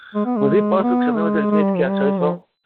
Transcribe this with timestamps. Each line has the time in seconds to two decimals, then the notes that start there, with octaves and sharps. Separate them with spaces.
0.15 G#3
0.26 B3
0.36 G#3
0.79 G#3
0.83 B3
1.16 G#3
1.51 G#3
1.63 G3
1.76 F3
1.89 G3
2.19 F3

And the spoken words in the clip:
הוא מביא פוסק, שאומרים את זה לפני תקיע שויפור,